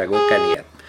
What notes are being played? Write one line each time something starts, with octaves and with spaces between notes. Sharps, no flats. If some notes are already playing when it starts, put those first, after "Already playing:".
G#4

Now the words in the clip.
algo de calidad.